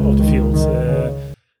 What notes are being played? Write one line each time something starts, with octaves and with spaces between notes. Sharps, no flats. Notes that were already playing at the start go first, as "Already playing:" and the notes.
Already playing: C#2 C#3
D#3
D#3
C#3